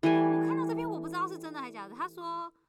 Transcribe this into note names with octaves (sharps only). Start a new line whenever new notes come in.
E3 G3 A3 G#5